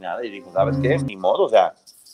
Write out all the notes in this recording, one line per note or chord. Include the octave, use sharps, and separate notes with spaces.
C4
F2 C#3